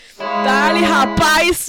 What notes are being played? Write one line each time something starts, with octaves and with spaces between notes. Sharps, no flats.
G#3 E4 C#5 F5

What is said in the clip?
Dale, rapaz!